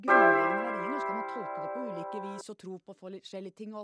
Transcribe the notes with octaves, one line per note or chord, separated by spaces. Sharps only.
G3 E4 C5 E5